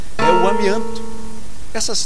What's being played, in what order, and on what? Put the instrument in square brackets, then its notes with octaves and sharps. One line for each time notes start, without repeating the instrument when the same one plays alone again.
[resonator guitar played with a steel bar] A3 A#4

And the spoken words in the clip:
é o amianto. Essas